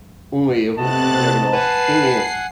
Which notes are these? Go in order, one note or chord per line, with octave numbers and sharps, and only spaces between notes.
C3 A3 B3 D#5 A5 F#6 A6
B4 F#5 G#5 F#6 C7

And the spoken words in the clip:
um erro diagnóstico imenso.